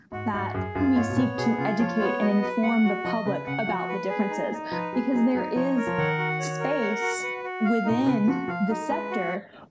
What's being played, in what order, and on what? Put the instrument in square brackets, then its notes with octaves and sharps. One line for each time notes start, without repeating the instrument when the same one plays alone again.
[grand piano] G#2 [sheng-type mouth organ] F#4
[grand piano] G#2 [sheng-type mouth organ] F#4
[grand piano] F#2 [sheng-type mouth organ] G#4
[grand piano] F#2 [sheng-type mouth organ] F4
[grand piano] G#2 [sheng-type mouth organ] C#5
[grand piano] B2
[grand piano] A#2 [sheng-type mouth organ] B3
[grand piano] B2 [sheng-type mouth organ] G#4
[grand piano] C#3 [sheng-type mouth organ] F4
[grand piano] F3 [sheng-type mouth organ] C#5
[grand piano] G#3 [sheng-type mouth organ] B3
[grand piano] F#3 [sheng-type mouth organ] D#5
[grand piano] F#3 [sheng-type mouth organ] B4
[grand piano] G#3 [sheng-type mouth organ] F#5
[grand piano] F#3 [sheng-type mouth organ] F#4
[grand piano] F3 [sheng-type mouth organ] D#5
[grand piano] C#3 [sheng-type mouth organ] B4
[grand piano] C#3 [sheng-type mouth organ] F#5
[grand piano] F3 [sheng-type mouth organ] F#4
[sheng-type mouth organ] B4
G#4
D#4
D#4
[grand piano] F3 [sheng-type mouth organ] B4
[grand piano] F#3 [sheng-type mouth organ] G#4
[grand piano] F#3 [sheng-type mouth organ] D#4
[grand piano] F#3 [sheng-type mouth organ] D#4
[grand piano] F3 [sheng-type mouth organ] C#5
[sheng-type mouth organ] A#4
[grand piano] F3
[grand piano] D#3 [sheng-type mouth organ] F#5
[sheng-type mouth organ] F#4
C#5
A#4
F#5
F#4
B4
F#4
F5
[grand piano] A#2 [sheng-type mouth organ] D#4
[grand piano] B2
[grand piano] C#3 [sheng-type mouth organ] B4
[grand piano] F3 [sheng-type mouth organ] F#4
[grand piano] F3 [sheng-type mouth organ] F5
[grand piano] F#3 [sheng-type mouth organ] D#4
[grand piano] G#3 [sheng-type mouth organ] B4
[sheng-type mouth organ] F#4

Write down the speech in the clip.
that we seek to educate and inform the public about the differences because there is space within the sector